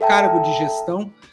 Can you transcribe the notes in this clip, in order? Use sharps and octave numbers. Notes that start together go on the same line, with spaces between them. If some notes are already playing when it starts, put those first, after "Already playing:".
A4 E5 G5 A5 A#5